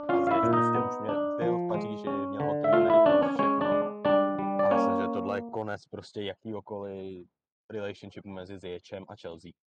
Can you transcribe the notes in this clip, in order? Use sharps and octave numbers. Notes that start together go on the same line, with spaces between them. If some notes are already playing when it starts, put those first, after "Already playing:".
Already playing: D4
C#4 F4 F5
F5
E4 E5
A#2
D#4 D#5
B3
D4
F3
G#3
C#4
D3
E5
A3 F4 F5
E4 E5
C#4 D4 D5
C#4 C#5
G#3 C#4 C#5
D4 D5
G#3
G3 D4 D5
G3
D5
A#3 C#4 C#5